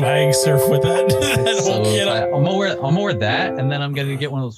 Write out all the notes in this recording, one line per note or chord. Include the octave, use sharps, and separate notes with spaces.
G4 C5 E5 A5
G4 C5 E5 A5
G4 C5 E5 A5
G4 C5 E5 A5
F4 C5 F5
F4 C5 F5
F4 C5 F5
F4 C5 F5
C4 E4 A4 C5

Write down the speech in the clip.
swag surf with that that It's whole so kit. tight. I'm gonna wear I'm gonna wear that, and then I'm gonna get one of those